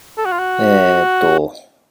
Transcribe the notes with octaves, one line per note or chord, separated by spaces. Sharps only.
A4
F#4
F4
F#4